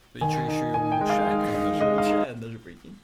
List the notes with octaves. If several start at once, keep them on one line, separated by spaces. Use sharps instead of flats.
D#3 G#5
D#4
D#4 G#5
G5
G#3
F5
D#4
D#4
G#3 D#5
F5
D#4